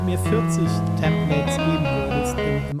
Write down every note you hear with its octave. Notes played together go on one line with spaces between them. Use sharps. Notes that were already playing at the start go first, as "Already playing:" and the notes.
Already playing: F#2 F#3
E3
G#2
E2 G#3
C#4
E2 C#4
D#4
C#2 C#4
B3
C#2
G#3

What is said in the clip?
mir 40 Templates geben würdest im, im